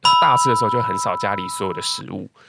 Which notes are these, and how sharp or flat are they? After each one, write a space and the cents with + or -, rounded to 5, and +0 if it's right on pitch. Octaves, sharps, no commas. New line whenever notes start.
B5 +0 E6 +0